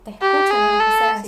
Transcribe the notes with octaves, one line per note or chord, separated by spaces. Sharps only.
G4
G#4
A4